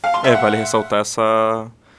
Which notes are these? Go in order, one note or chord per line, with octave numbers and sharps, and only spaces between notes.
F5
C6
E5
F#5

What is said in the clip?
É, vale ressaltar essa